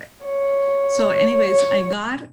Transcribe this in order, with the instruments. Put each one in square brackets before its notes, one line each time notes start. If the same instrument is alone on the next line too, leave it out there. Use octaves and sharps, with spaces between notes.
[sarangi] C#5